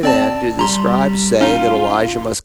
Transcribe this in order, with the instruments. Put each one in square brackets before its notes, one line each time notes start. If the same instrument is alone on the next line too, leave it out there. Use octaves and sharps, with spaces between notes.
[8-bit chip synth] C4 D5 A5
[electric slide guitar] G3 [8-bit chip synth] A#5 C6
[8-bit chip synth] C#4 D#4 [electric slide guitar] F4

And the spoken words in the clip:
then do the scribes say that Elijah must